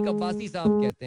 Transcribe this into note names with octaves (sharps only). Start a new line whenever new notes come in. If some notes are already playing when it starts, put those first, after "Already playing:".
Already playing: G#3
G#3